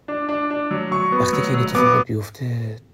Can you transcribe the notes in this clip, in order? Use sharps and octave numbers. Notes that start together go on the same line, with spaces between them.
D4
D4
D4
F#3
F#3 C#6
B3
F#3
F#3
B3 D6